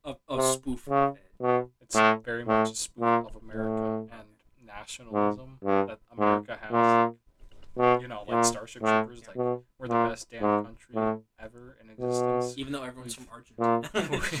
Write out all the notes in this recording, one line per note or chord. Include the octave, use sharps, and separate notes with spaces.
C3
C#3
B2
A2
A2
A#2
A2
G#2
G2
G#2
A#2
B2
A#2
A2
B2
A#2
G#2
A2
B2
A#2